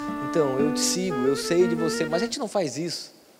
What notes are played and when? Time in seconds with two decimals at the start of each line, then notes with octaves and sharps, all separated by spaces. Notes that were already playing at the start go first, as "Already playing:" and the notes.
Already playing: D4
0.08 A3
0.59 B3
1.09 G#4
1.26 A4
1.37 A#4
1.43 A4
1.60 A#3 A#4
1.77 A4
1.94 A#4
2.10 A#4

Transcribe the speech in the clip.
então eu te sigo, eu sei de você, mas a gente não faz isso.